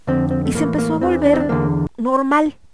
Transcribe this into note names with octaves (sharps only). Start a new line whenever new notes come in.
F2 D3 C4
C4
A3
A2 E3 A#3
A#3
E2 E3 C4
D4
C4
D4
E2 D3 A#3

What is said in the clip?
y se empezó a volver normal.